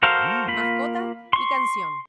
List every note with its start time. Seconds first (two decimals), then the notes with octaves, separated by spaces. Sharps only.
0.03 F#4 A4 A#4 C5 F5
0.47 A#3 F4 B5
1.33 C6 C#6